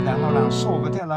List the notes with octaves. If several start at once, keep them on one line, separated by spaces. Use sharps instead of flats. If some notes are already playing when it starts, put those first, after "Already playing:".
Already playing: B2 F#3
A3
A3